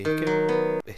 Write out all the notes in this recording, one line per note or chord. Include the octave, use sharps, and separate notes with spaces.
D#3
F#3
B3